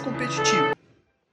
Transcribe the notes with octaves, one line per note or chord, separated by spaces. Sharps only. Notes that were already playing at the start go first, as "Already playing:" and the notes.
Already playing: C#3 E3 A3 D4
E3
D4 A4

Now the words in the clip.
competitivo.